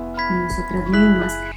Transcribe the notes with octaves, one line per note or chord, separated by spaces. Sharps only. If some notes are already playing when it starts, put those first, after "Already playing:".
Already playing: B3 E4
B5 G#6 B6
E4 G#4 F#6 B6 F#7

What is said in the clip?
con nosotras mismas.